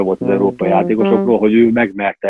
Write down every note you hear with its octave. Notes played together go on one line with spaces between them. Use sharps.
B2
F3
G3